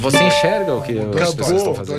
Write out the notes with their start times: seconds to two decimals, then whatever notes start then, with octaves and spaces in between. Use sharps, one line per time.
0.13 D5 A5